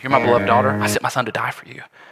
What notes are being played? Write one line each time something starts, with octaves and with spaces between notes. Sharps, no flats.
A#2 D#4 A#4 D#5
G#2
G2
G#2
F4 G#4 D#5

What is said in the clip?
You're my beloved daughter. I sent my son to die for you.